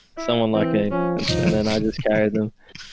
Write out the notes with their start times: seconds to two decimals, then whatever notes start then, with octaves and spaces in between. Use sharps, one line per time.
0.17 E4
0.54 E3 C4
0.91 F3 C#4
1.28 F3 D#4